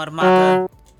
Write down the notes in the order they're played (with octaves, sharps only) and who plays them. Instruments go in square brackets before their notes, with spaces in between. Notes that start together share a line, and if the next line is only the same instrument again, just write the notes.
[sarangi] F#3